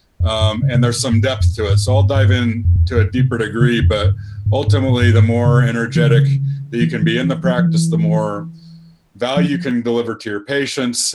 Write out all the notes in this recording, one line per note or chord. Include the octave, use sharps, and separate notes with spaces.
F2
G2
C#3
C3
A#2
G#2
F2
G#2
G#2
G2
G#2
G2
F2
E2
G2
C3
C#3
F2
G2
G#2
G#2
A#2
G2
G#2
C#3
C3
E3
C#3
C3
C#3
E3
E3
E3
F3
F3
E3
F3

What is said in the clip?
Um, and there's some depth to it. So I'll dive in to a deeper degree, but ultimately, the more energetic that you can be in the practice, the more value you can deliver to your patients.